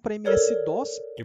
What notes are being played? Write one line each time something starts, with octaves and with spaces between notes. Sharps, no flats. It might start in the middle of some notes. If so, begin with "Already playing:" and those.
A4 A#4 C#5 D5